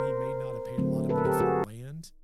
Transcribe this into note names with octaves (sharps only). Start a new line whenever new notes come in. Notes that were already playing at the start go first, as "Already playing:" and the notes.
Already playing: A#4 C5
D3 F#3 A3 C4
A4 B4
A#4
G4 A4
F#4 G#4